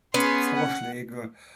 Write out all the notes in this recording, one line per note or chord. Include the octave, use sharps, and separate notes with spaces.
B3 C#4 G#4 C6
F#5